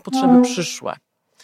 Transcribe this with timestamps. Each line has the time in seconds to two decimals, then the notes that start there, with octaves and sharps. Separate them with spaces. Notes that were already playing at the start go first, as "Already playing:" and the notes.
0.11 C4
0.24 B3